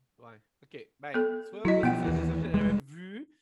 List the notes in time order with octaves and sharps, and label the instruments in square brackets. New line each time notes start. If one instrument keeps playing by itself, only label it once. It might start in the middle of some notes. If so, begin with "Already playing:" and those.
[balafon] B3 A4
[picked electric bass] F#3 [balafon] E4 D#5
[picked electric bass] B2 F3 [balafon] B3 F#5
[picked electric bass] D#2 E3
F1 G3 G#3